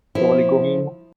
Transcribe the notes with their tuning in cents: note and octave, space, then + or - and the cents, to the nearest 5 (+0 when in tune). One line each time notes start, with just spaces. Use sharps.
F3 +15 E4 +0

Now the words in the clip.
prvoligovým